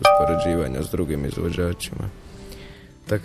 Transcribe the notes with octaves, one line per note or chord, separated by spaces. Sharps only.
D5 G5 D#6